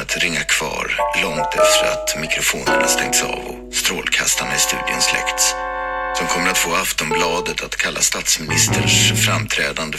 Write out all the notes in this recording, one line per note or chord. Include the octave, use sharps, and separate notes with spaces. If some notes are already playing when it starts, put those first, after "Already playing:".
E5
D5 F5 F#5 A5 B5 C#6
A#4 C5 F5 F#5 A5
D#4 E4 A4 D#5 E6
G#5
E5
B3 D#4 F4 F#4 A4 C#5
C#4 F#4 C5 F#5 A5
A4
D#2 A2 A5
B1 G2 F#3